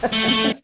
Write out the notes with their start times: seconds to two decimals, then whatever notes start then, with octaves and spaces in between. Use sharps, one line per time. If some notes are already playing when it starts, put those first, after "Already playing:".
0.13 A3
0.28 A3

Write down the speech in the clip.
you just